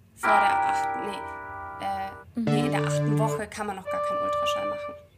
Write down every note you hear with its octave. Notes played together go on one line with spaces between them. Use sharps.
D4 E4 G4 A#4
D3
D5